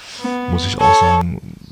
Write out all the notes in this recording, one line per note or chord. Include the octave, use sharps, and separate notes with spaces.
B3
A4 C#5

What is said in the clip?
muss ich auch sagen,